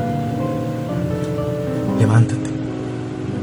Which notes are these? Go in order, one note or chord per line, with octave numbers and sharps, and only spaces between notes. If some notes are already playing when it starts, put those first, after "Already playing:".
Already playing: G2 D3 A#3 D4 F5
C5
F2 C3 F3 D4 D5
D5
G3 C4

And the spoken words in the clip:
Levántate